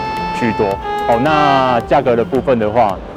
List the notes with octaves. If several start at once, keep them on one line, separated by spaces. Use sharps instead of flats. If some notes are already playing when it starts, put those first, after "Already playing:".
Already playing: A4
G#4
G4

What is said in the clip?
居多。哦，那价格的部分的话，